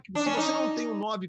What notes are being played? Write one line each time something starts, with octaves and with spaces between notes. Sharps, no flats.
D4
C#4
D#4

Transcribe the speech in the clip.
que se você não tem um 9